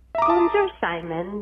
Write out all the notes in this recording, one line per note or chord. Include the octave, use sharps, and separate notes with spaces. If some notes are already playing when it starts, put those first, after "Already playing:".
E5 A5 A#5 D6 D#6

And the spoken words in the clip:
Bonjour, Simon.